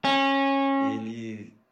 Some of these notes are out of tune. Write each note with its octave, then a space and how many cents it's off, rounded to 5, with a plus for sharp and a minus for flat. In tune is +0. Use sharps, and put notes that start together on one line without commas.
C#4 -20